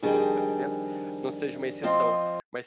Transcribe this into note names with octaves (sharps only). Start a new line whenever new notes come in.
F2 D#3 G3 D4 G#4
F3 C4 F4 C5 D#5